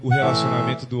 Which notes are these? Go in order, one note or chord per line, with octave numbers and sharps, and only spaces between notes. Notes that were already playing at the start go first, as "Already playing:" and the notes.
F#5
A2 E3 A3 E5